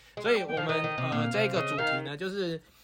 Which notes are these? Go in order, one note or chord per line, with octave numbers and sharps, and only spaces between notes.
G#3
G3 F6
G5
G5
F3 F5
D#3 D#5
D#3
C3
A#2 F5
C3
C#3 D#5
D#3 F5